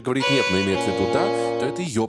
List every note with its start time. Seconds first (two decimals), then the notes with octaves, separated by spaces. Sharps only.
0.20 B4 C#5
0.74 A#2 C#4